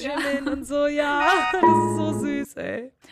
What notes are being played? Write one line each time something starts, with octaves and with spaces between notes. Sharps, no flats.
F#5 A#5 D#6
A2 G#3 F4